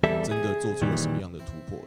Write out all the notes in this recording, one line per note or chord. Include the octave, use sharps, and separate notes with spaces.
E2 G3 A4 E5
G#4
A#2 D#3 E3 G3